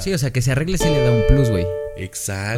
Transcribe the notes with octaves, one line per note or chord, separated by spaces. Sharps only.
A4 D5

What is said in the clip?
Sí, o sea, que se arregle sí le da un plus, güey. exacto.